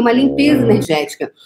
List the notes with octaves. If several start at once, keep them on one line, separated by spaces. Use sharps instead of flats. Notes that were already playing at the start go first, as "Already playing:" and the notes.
C#2
B2 D3 C4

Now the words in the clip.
Uma limpeza energética.